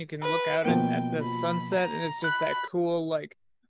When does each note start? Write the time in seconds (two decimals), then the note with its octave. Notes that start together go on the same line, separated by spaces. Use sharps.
0.22 B4
0.65 B2 F3 A#3 G5
1.22 B5
1.75 A#5
2.24 B5 F#6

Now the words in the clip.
you can look out and at the sunset, and it's just that cool like